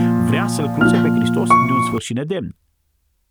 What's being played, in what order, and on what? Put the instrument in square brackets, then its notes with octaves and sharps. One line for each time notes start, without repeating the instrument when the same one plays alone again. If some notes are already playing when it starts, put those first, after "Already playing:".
Already playing: [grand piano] A#2 F3
A#2 F3 F6
C#6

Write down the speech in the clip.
Vrea să-l cruțe pe Hristos de un sfârșit nedemn.